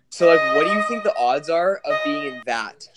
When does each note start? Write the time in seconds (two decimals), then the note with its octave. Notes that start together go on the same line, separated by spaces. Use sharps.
0.23 D#5
1.90 D#5